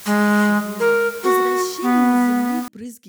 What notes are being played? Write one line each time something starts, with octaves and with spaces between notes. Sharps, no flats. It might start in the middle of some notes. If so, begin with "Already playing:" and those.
G#3
A#4
F#4
B3